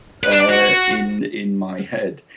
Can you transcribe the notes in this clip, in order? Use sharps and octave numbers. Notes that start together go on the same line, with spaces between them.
B4
D4
D5
F#4